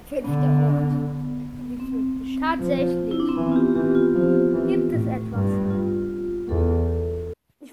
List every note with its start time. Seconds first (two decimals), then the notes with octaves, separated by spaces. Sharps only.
0.24 D3 B3
1.80 C4
2.58 F3
3.11 E4
3.20 D4
3.29 C4
3.36 E3 B3
3.52 F4
3.56 G4
3.75 E3 G4
3.95 F4
4.15 F3
4.54 E3
4.93 A2
5.32 G2
5.70 F4
6.48 E2 A4